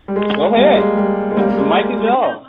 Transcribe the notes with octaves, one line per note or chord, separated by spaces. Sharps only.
G3
G#3
G#3
G3 A#3
G3
G#3
G3
G#3
G3 A#3
G3
G#3
G#3
G#3